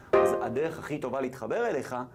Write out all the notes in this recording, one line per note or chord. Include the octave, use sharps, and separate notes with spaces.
F4 G4 C5 D#5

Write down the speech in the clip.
אז הדרך הכי טובה להתחבר אליך,